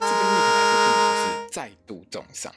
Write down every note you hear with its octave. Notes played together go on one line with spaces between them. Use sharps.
G#3 A#4